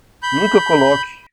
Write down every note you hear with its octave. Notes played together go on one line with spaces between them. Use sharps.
B5 G6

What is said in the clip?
nunca coloque